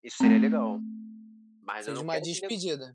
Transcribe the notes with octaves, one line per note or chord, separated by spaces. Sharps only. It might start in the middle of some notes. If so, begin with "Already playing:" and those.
A3 C4